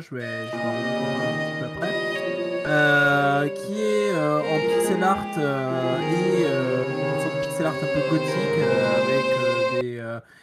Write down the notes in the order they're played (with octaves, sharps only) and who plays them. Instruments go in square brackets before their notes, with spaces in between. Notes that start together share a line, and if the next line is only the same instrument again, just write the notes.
[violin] D#5
[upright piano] A#2 [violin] D#5
[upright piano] C3
C#3
D#3
G3
[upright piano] F3 [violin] D#5
[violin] C#5
[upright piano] F3
G3
[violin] C5
[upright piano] G#3 [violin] A#4
[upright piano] F3
[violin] G#4
[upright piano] G#3
[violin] G4
[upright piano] F3 [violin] G#4
[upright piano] D#3
[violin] A#4
[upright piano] F3
[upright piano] C#3 [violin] C#5
[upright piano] C3
[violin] C#5
[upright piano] C#3
D#3
C#3
[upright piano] C3 [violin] C#5
[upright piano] C3
[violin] C5
[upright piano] D#3
[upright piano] C#3 [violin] A#4
[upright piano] G#2
[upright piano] A#2 [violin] C5
[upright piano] A#2
C3